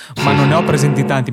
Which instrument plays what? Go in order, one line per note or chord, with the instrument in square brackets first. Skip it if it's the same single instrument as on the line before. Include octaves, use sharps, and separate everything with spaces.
[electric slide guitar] C#3 G#3 F#4 A5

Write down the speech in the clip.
sì, ma non sì. ne ho presenti tanti,